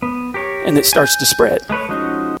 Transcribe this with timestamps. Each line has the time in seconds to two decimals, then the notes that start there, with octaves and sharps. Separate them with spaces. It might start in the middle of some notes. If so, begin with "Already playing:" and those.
0.02 B3
0.34 G4 A#4 C#5
0.93 G#5 G6
1.70 G#3 A3 B4 C#5
1.89 F3 G#3 C#4 D#4 F#4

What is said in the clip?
And it starts to spread.